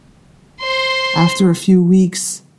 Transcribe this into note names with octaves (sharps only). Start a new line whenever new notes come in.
C5 C6